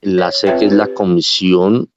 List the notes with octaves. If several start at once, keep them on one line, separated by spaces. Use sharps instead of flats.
C#5
C4 F4 B4 C#5 E5 G5
G4 B4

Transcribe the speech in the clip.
la SEC es la comisión